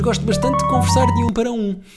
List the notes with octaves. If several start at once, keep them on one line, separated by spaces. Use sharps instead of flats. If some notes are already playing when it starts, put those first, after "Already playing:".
Already playing: D2 D3 F#3
D5
B5
C#6
C#6
F#2 E3 G3 F#5
A#5
B5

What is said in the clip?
gosto bastante de conversar de um para um,